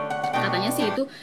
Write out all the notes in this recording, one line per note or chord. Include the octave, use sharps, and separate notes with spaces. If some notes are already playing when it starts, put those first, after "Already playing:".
Already playing: D3 A3 C#4
F#5
F#5
B2 A3 D4 G5
A2 E3 G3 D4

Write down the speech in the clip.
katanya sih itu